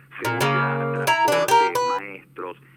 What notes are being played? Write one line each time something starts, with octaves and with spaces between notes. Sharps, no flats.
A#2
C#3 A#3
E4 A#5
E3 D4
G4 A#4
B4